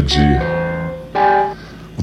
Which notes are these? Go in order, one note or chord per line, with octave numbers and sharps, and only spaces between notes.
F#4
E2 C5
G4 G#4 D5 G5 G#5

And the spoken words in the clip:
dia. O